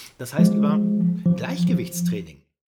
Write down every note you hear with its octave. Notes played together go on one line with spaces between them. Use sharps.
F3 G#3
F3
F3